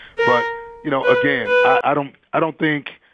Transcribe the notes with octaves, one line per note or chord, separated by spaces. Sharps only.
A#4
B4
B4